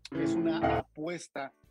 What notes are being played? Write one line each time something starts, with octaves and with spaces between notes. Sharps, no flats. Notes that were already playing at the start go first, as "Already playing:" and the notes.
C#3 E3
A2
D#1 C3 D#5 F5 F#5